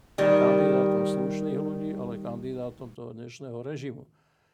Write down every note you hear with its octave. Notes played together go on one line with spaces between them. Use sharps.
D#3 G3